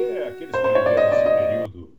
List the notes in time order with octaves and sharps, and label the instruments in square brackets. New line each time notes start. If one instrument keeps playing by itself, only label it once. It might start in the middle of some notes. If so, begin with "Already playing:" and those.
Already playing: [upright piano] F#4
C5
C5
C#5
D5
D#5
D5
D#5